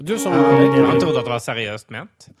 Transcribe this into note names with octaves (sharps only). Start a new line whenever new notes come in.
C#4 A#4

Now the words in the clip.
Du som Han, han trodde at det var seriøst ment.